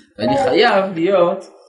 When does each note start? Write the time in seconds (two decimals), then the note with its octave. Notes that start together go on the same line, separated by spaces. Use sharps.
0.22 D#5
0.27 G#5
0.33 C#5
0.38 G5
0.44 B4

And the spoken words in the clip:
ואני חייב להיות